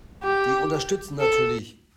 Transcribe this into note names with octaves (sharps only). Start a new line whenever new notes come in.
G4
A4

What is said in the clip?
die unterstützen natürlich